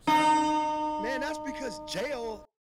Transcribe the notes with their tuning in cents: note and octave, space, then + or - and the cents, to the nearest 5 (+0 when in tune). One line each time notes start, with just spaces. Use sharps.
D#4 -35